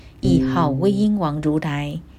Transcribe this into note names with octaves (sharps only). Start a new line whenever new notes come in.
C3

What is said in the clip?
亦号威音王如来，